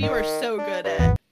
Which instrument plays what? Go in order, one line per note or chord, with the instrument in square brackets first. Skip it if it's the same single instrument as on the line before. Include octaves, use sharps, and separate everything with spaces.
[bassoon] D#3
D4
G2
[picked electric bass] G#1 E2 [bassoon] B3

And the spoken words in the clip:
you are so good at